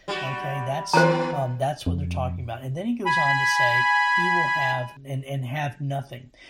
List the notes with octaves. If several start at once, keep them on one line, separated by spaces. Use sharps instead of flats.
G3 F#4
D#3 B3 C5 A#5
F2
G#5 B5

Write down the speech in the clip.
Okay, that's um, that's what they're talking about. And then he goes on to say he will have and, and have nothing.